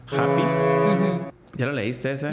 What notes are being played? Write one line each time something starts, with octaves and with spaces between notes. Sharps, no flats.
C#3 E3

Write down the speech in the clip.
Happy. ¿Ya lo leíste ese?